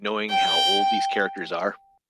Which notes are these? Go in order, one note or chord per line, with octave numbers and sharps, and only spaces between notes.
G5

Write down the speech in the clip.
knowing how old these characters are